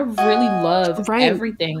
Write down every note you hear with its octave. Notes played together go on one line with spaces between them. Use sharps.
F#4 D#5 G#5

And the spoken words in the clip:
really love Right. everything